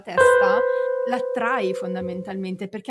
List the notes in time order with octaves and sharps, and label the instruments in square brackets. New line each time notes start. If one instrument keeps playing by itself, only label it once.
[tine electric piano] B4 C5